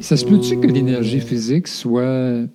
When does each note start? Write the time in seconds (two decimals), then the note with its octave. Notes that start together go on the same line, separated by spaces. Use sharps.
0.15 B2
0.89 A#2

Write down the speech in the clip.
Ça se peut-tu que l'énergie physique soit,